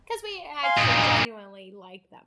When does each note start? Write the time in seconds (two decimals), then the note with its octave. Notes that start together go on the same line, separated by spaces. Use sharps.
0.63 F5 G#5 C6
0.77 G2 A#2 D#5